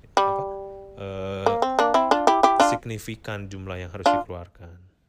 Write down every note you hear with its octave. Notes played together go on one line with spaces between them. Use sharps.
G3
A#3
C4
A#3 D4
C4 E4
D4 F4
E4 G4
E4 G4
D4 F4
D4 F4